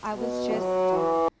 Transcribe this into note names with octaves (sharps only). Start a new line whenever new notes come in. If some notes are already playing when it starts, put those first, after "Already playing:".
B2
F#3
E3